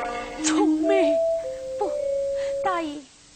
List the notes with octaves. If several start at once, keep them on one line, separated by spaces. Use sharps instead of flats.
D#4
E5
C5
D5
C#5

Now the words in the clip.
大爷，